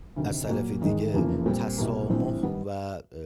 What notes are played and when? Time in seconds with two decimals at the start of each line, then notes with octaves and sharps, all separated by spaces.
0.16 D2 C3 D#3
0.49 A#2 F#3 A#3
0.81 A1 G#2 D#3 G#3
1.14 F1 E2 C#3 F3 A#3
1.46 A#2 G3 C4
1.78 C2 B2 G3 A#3
2.10 A#1 A2 E3 G3 C4
2.43 D#3 G3 B3